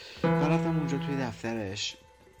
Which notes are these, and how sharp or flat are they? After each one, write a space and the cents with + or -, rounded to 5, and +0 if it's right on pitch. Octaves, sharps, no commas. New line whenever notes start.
E3 +15 B4 -20